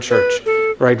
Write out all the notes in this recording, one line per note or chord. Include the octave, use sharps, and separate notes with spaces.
B4
A4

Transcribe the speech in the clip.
church, right